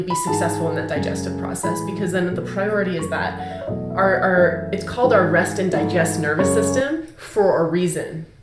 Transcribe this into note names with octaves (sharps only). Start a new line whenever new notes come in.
B5
G#2 E3 G#3 A5
F#2 C#3 G#3
A2 E3 G#3 B5
B2 F#3 A3
F#2 E3 A3 C#6
B5
F#5
E5
C#5
E2 B2 F#3 A3 D#5
E5
F#5
F#2 E3 A3 E5
G#2 E3 G#3
G#2 E3 A3
F#2 C#3 G#3 C#5